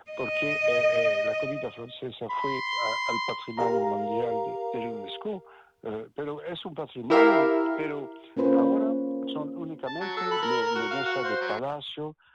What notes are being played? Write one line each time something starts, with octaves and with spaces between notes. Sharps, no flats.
D#5
B5 C6
G4 A#4 F5 A#5
E4 G4 A#4 E5 F5
A#3 C#4 F4 B4 C5
A5
F#3
A4
B5
A#4
A#4
F#4
F5
F#4
C5
F#3